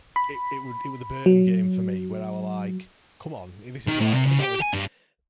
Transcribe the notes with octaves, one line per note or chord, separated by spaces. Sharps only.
B5
F#3
D#3
A2
C3
C#3
G4
G#5
G2